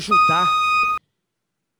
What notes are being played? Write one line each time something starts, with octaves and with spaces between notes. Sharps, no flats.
D#6